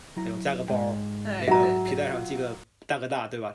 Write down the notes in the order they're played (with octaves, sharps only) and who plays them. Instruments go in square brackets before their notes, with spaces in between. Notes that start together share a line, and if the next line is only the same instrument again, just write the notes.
[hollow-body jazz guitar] F#3 E4 A#5
G#2 G#3 G5
[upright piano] F#3 [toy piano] E5 A#5
[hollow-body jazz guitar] F4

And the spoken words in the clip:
那种加个包，那个皮带上系个大哥大，对吧？